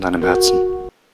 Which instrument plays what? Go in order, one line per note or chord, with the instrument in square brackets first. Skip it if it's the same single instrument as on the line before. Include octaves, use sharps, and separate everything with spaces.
[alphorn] F#4 [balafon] A#4